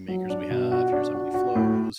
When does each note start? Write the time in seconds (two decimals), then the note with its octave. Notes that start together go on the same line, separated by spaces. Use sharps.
0.08 F#3
0.29 D4
0.51 B2
0.72 F#4
0.92 D4
1.14 F#4
1.34 F#4
1.55 A2